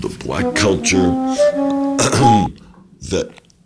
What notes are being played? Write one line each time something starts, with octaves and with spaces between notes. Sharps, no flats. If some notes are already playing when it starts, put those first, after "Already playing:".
B3
D#4
A#3
C4
D5
C#4
G#5